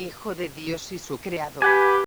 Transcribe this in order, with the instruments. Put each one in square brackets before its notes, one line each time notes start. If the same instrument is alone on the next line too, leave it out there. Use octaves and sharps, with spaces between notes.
[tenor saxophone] G4 [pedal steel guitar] B4 F#5 G#5